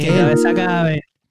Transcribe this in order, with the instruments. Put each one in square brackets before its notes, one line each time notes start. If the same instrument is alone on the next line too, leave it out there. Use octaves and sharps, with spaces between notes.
[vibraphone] A#3 D#4 F4 A#4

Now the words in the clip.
que cabeza cabe.